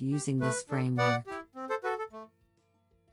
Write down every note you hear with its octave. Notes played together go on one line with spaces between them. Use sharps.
G4
A3 B4
D4 A4
B3 D5 F#5
E4 G4
C4
A4 C5
F#4 A4 B4
A4
A3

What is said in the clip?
using this framework.